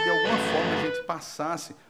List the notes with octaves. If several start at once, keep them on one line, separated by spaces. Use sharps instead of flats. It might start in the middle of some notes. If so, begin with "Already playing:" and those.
Already playing: A4
F#2 F#3 A3 B4